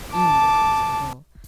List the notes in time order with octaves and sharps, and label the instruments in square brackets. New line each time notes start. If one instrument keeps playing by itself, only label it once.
[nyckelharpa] A5 D6